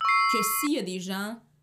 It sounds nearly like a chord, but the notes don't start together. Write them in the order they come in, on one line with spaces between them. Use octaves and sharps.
E6 C#6 C7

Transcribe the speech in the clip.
que s'il y a des gens